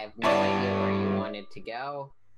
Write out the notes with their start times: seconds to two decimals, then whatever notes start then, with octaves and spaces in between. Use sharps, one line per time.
0.23 G2 B3 E4 C#5 D5 A5